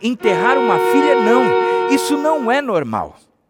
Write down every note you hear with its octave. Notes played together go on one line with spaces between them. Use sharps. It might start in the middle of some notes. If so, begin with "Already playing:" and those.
F#4 A#4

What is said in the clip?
enterrar uma filha, não. Isso não é normal.